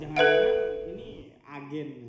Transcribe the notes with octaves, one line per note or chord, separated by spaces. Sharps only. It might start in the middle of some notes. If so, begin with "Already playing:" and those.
A4 B4 E5 F#5